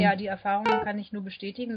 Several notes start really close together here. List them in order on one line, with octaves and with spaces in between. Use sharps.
A#4 A4 F#5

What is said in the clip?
Ja, die Erfahrung kann ich nur bestätigen.